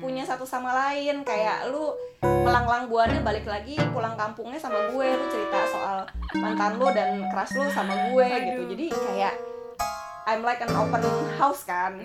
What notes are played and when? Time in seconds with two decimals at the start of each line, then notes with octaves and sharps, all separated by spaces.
1.27 B4
2.23 C#2 G#2 F4 B4 C#5 F#5
3.06 D2 G#2 C#3 C#4
3.77 A#2 D3 E3 D4
4.70 G#4 A#4 D#5
5.01 E4 F#4 D5
5.53 C5
6.14 A#1
6.34 G3 D#4
6.86 F#5
7.51 G3 A#6
7.90 F#5
8.91 A#3 B3
9.79 E5 F5 G#5 C6 C#6 D#6
10.68 A1 E2 G2 A4 D6
11.02 D#3 G#3 A#3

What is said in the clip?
punya satu sama lain kayak lu melanglang buannya balik lagi pulang kampungnya sama gue lu cerita soal mantan lu dan keras lu sama gue gitu Aduh. jadi kayak I'm like an open house kan.